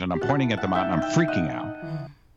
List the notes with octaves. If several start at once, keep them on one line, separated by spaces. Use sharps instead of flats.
G4
F#4 F#5 A5
E4
E4 F#5 A5
D#4 E5 G5
E5 G5
D#5 F#5
E3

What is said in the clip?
And i'm pointing at them out and i'm freaking out. Mm.